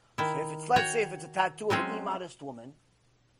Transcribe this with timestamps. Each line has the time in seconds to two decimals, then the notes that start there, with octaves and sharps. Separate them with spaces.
0.18 D#3 E4
0.76 F#4 C#5 F#5 G5
1.70 F#3 G#3 C4 C#4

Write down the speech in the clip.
So if it's, let's say, if it's a tattoo of an immodest woman,